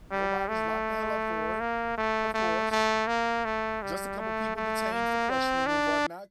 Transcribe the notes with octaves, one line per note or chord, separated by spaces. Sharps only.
G3
A3
A#3
A3
A3
A3
A#3
A3
G3
A3
A3
A#3
C4
D4